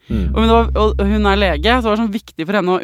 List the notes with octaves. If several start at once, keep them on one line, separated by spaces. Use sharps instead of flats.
C2 G#3